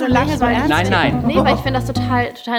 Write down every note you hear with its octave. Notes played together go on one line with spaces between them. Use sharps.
G#1 F#2 C#3
A#1 G#2 B3
G#1 G#2
F1 D#2 C#3 C#4
B3
A#3
C#2 B2 G#3
A#1 A#2
G#1 G#2 B3